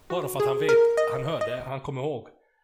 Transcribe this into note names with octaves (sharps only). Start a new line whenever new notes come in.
F#4
G#4
A#4
D#5
D#5